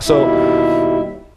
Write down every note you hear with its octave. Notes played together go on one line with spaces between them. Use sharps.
D#2 B2 G3 E4 E5